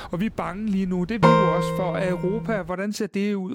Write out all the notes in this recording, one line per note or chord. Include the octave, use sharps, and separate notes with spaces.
E3 A#4 C5